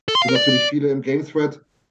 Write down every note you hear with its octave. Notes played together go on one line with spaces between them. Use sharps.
A4
C6
F5
A#4
D5